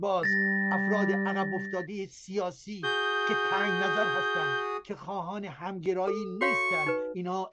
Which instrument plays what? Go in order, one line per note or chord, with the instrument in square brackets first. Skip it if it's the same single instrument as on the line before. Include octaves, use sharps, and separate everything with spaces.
[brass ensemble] G3 [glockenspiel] A6 A#6
[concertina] F#4 G#4 D#6 [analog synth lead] G6
[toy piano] A4
[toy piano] F#4 C#5 F5 [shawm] C#6
[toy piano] D#4 B4